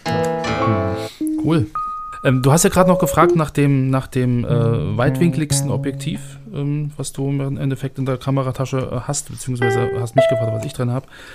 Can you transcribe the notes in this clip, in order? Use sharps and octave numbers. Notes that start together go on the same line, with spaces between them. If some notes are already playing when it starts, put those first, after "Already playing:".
E3 A#3
D#1 A#1 A2 D5
C4 E4 C#6
D#4
D#6
C#5
F4
D3
C3
C#3
G4
E5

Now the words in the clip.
Ja. Hm. Cool. Ähm, du hast ja gerade noch gefragt nach dem, nach dem äh, weitwinkligsten Objektiv, ähm, was du im Endeffekt in der Kameratasche äh, hast, beziehungsweise hast mich gefragt, was ich drin habe.